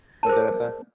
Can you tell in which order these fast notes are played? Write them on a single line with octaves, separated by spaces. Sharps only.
A5 A#4 C5 G#4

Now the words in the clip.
C'est intéressant.